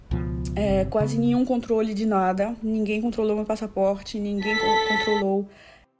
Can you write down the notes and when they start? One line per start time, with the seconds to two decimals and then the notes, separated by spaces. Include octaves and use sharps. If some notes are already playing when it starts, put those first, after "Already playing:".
0.11 C#2 B2 F3
0.65 G1 C3
1.00 C#3 B3
4.43 A4 B6